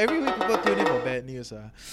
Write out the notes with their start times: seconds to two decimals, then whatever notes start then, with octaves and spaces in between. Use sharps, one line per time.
0.08 G#3
0.27 F#3
0.41 F#3
0.54 F3
0.66 E3
0.80 D#3
0.86 E3